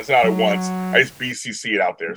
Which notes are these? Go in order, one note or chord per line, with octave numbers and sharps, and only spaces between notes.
F#3